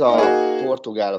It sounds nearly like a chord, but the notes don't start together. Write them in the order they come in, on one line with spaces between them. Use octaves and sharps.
D#4 A#3 G#4 F#4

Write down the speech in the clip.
a portugál